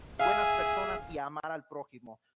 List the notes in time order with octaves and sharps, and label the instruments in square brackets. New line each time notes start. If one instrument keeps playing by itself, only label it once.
[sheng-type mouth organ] G#4 E5 [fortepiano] F5 [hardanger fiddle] G#5